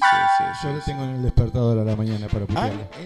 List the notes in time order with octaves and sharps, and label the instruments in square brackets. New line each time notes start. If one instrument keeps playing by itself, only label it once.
[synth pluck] G5 B5 C#6 F6 F#6 A6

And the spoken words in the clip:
sí, sí, Yo sí, lo sí. tengo en el despertador a la mañana para Ah,